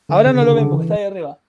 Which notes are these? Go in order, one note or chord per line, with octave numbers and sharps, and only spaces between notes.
D3
C#3
D3
C#3
D3
E3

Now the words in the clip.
Ahora no lo ven porque está ahí arriba.